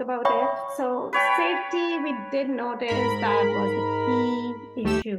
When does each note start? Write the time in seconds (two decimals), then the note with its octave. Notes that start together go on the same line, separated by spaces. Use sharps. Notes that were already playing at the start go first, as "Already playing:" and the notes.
0.25 C#5 E5 G5 B5 C#6 D#6
1.13 B4 C#5 G5 A5
2.88 G#2 A#4 B5
4.84 D#2 A3 G4 A4 E6